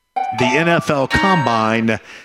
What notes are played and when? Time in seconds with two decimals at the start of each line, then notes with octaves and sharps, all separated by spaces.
0.16 F#5 G5
0.38 E5 A5 D6
1.11 C#4 D#4 A#5 E6 G6